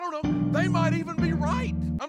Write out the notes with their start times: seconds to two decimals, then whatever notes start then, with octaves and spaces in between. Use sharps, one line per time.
0.23 E1 B1 D#3 D4
1.18 D#2 F3 G3 A#3